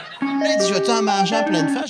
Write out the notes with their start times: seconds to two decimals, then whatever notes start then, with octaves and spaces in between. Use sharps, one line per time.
0.22 C#4
0.41 D#5
0.60 G4
1.08 G5
1.32 D4
1.46 D#4
1.59 C#4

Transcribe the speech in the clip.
Là, il dit, je vais-tu en manger en pleine face?